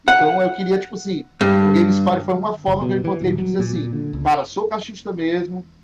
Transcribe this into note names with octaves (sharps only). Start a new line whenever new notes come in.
F#5
G2
F#1
B2
E3
D#1
F#3
A#2
A#2
D3
C#2